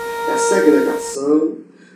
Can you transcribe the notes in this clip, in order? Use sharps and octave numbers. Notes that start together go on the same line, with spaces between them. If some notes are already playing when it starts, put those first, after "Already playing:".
Already playing: A#4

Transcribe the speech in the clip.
É a segregação